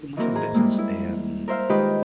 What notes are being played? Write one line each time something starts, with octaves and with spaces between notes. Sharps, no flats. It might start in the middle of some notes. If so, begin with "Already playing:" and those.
D#3 E3 F#3 A#3 C4 A#4
G#4 A#5
G3 G#3 A#3 E4
E4
A#4 C5 E5 F5
D#3 G#3 D#4 F4 G4 B4